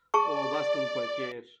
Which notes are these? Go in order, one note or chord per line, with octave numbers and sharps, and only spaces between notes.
G#4 D5 A5 C#6